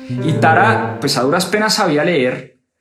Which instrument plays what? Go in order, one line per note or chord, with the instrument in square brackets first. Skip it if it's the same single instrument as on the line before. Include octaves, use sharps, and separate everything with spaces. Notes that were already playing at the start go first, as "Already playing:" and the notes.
Already playing: [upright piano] C4
[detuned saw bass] B2
[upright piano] G3
[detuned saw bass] A#2 [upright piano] G#3
[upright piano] A3
A#3
[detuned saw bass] A2
[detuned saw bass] A#2 [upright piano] A3
[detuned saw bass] A2